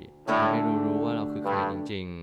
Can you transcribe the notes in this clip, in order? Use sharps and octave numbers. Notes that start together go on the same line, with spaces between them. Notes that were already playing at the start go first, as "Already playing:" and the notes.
Already playing: D2
D2 A2 D3 A3 D4 G4
G2